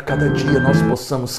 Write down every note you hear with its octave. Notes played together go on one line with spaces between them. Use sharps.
D2 G6
C3 F3
E2 G6
E3 A3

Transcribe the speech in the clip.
cada dia nós possamos